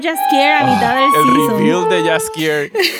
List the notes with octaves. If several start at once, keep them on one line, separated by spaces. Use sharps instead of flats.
G5 G#5
C#6
A#4
A4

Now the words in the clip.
Jaskier a mitad del Ah, el season. reveal de Jaskier